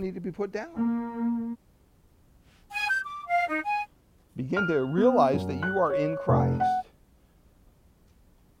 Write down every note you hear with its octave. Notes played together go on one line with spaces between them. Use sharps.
A#3
G#5
G6
D6
F5
D#4
G#5
F6
B3
F#2
F#6
C#5
F1
F#5